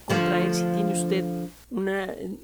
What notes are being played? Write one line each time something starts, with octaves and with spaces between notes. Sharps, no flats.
D3 F3 A3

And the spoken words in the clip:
contraer si tiene usted una